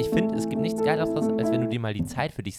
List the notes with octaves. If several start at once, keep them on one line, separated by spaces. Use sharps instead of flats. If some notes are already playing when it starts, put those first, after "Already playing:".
Already playing: E3 A4
A3
E3
A3
A4
E4
A3
E4